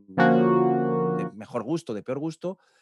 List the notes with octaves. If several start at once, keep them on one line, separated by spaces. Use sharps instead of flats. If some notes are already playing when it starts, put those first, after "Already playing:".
D3 F3 A#3 C#4 F#4